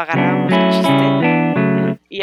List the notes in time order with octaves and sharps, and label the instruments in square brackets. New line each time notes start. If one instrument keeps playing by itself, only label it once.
[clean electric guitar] C#3 F#3 B3 D4
F#3 A3 C#4 E4
C#3 G3 C#4 E4
E3 B3 D4
C#3 F#3 A3